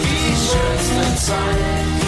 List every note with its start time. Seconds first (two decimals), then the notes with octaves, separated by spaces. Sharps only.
0.17 A#3
0.48 B4
0.86 B3